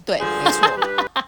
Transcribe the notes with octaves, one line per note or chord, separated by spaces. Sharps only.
G2 D3 F3 G#4 C5
G2 G4 B4